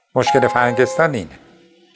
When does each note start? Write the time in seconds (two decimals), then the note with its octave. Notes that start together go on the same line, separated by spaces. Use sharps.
0.27 F5 G#5
0.43 C5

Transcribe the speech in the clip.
مشکل فرنگستان اینه.